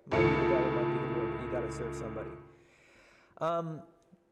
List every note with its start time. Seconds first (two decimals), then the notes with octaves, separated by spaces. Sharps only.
0.12 C#2 A2 D#3 A4 C#7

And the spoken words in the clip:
Might be the devil, might be the Lord, but you got to serve somebody. Um,